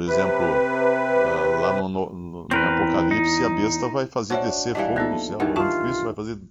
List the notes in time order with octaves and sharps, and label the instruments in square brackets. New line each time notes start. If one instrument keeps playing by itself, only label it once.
[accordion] C3 B4
[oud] E2 [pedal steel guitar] C4 A#4 B4
[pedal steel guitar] D#4
[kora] D4 F#4 [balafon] C5 C#5 E5
[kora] E3 G3 D4 [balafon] D#5 F5
[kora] F3 A4 [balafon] A#3 B3 D#4
[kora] G2 D#3 E3 [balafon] F#5
[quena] F4 [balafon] F#4 A5 C#6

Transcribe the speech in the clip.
exemplo, uh, lá no, no, no, Apocalipse, a besta vai fazer descer fogo do céu. O anticristo vai fazer